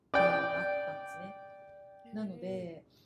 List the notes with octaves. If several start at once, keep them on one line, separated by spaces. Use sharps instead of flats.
D5 G5